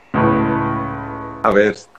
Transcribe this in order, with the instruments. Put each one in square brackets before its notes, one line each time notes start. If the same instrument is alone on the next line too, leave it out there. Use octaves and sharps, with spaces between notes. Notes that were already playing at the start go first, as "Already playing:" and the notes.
[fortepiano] C#2 A2 B4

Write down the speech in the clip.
A ver,